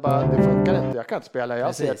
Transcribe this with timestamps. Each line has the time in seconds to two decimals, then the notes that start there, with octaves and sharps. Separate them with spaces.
0.06 C3
0.22 D2
0.38 G3
0.53 D4
0.69 C3